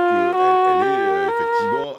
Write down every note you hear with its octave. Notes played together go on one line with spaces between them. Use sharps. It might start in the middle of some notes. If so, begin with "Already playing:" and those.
Already playing: F4
F#4
G4
A#4